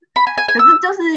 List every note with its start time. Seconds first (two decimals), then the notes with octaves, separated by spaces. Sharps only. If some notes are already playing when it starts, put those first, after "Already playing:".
0.16 B5
0.27 G#5
0.38 G#5
0.48 G#5
0.59 E6